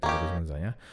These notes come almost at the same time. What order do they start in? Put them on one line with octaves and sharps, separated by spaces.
A#3 C#4 G4 D#4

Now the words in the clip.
tego rozwiązania,